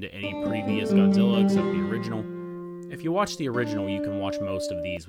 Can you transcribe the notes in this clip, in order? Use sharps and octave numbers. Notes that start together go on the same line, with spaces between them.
D4
C4
A3
G3
G3
G3
G3
F3
D4